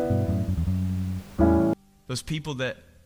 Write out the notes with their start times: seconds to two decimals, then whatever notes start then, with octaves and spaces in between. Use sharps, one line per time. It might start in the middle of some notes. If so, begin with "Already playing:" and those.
Already playing: B3 E4 B4 D5
0.10 G2 B2
0.28 F#2 A2
0.48 F#2
0.57 E2
0.67 F#2
1.38 E2 A2 E3 G3 C#4 E4